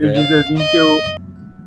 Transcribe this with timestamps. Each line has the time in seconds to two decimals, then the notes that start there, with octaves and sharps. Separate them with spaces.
0.16 F5
0.56 D#5